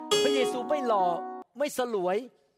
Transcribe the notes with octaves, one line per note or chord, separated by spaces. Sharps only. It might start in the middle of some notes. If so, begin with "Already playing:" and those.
Already playing: B3 D#4
C#4 G#4
F#4
F#4
F#4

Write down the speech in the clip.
พระเยซูไม่หล่อไม่สลวย